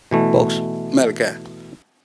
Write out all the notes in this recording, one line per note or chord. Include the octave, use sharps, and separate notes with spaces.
B2 E3 A3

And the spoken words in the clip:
Box. Melkein.